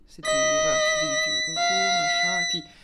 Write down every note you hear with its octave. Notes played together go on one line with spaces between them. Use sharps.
D#5 B6
F5